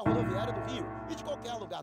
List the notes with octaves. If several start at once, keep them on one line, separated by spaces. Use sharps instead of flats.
B1 A2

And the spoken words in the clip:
rodoviária do Rio. E de qualquer lugar